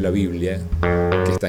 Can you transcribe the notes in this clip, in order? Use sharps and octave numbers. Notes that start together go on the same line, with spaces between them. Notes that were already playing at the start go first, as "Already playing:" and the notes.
Already playing: F2
E2
F2
F#2